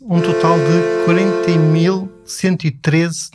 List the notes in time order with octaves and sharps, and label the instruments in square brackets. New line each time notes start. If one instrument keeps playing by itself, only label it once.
[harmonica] F3 A3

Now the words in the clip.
um total de 40.113